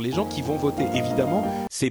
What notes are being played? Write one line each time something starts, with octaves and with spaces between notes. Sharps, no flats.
F2 D#3 A#3 G#5
F2 D#3 A#3 G5
G2 F3 A#3 F5
D#5
G2 F3 A#3 D#5
F5
G3 A#3 G5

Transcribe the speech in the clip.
les gens qui vont voter. Évidemment, c'est